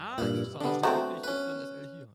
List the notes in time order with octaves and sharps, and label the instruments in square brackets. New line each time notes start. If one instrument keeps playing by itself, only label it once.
[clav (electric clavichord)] G2 A#2 [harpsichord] E4
[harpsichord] D3 G3 [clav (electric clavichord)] B3 D4
[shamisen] F#3 A3 C4 [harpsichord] F#4
[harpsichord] C#4 B4